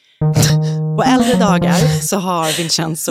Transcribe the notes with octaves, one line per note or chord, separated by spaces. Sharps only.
D#3
D#3
D#3
C4
A#3
F#3
F3
F3
D#3